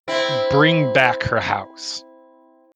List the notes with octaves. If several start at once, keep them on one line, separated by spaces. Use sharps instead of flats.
C4 E4